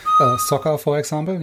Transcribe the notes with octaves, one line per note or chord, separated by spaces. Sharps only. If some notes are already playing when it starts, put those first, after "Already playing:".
D#6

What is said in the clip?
uh, soccer, for example.